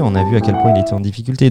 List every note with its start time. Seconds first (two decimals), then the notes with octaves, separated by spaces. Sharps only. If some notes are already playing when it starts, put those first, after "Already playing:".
Already playing: C4 G4
0.16 G3 A5
0.41 A2 G5
0.54 F#5
0.65 E4 E5